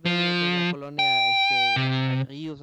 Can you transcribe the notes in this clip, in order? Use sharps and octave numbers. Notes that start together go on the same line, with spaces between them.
F3
G5
C3